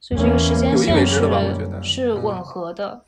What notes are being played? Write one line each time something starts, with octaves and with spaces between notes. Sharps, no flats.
F#2
E2 E3 A#3 C#4
F#2 D3 G3 A#3 C#4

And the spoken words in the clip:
所以这个时间有意为线是之的吧我觉得嗯是吻合的。